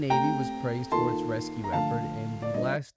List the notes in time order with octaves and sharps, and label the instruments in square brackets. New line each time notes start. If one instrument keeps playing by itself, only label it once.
[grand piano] A3 C4 G4 [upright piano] G5 A#5
[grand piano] D#3 A#3 F4 A4 [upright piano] A5 C6
[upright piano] A#5
[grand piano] D3 F3 A3 D4 [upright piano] F5 A5
[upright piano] D5
[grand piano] G3 D4 F4 C5 [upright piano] D#5